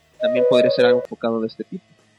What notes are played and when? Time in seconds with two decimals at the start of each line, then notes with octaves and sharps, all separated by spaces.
0.21 D#5
0.36 B4
0.51 D#5
0.66 C#5
0.79 B4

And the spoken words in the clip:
también podría ser algo enfocado de este tipo.